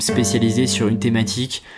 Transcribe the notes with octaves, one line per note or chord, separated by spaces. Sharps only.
G2 A3